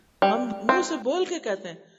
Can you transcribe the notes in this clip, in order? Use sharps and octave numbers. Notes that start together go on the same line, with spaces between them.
G3
C4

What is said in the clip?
ہم منہ سے بول کے کہتے ہیں